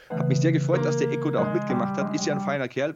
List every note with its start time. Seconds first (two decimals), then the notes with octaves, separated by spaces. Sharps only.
0.10 C#3 E3 A3 B3
0.74 A#3
1.38 G#3
1.69 G3
2.01 G#3
2.18 G3
2.33 G3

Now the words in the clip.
Hat mich sehr gefreut, dass der Echo da auch mitgemacht hat. Ist ja ein feiner Kerl.